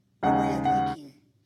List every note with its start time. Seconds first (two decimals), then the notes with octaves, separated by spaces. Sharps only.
0.23 D#2 C#3 G#3 D#4 F#5
0.65 F#5